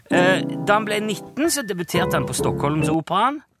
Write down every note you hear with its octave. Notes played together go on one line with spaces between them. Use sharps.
C#3 E3 G3 B3 C#4 D#4
A6
D#1 C#2 B4 C6
F1 C#2 A4
E1 D#3 D4 A#4 E7